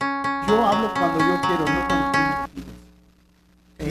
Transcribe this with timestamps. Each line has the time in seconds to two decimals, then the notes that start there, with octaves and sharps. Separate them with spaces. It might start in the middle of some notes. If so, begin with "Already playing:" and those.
0.01 C#4
0.24 C#4
0.48 F#3
0.72 F#3
0.95 C#4
1.19 C#4
1.43 F#3
1.67 C#4
1.89 C#4
2.14 C#4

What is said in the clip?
Yo hablo cuando yo quiero, no cuando tú me lo pides.